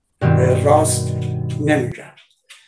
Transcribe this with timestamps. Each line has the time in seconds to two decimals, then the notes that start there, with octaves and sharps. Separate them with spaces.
0.21 G2 B2 D#3 B3 C4